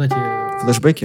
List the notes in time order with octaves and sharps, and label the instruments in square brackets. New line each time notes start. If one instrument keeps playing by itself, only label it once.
[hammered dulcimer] G4